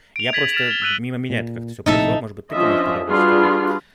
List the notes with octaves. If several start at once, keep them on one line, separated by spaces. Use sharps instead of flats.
D7 F7
G#6 A6 B6 D#7 F#7
F6 A6 B6 D7 E7 F7
G#6 G7
E6 F#6 D#7 F#7
A#2
A#1 A2 C3 D#4 A4 E5
F3 C#4 D4 F4 D#5 E5
G3 D4 F4 F#4 G#4 B4